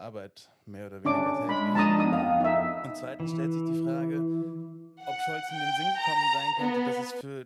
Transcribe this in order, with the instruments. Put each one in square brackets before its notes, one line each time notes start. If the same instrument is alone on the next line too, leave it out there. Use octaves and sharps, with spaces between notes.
[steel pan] C#4 D4 D6
[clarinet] G#3 [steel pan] B5
[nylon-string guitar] F3 D4 D#5 [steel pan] A5 A#5 D#6
[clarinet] B3 [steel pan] D#4 D#6
[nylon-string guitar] F2 F4 F5
[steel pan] D#4 E5
[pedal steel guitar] E3
[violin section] F#5
G5
A#5
B3